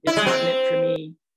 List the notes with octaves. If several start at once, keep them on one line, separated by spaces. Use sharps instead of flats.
E4
G#3
C4